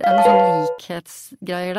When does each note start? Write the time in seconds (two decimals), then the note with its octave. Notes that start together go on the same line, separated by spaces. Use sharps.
0.04 F5
0.11 C#5
0.18 A5
0.25 B4